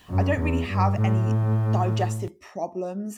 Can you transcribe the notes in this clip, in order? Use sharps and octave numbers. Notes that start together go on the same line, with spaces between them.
F#2
E2
G2
A2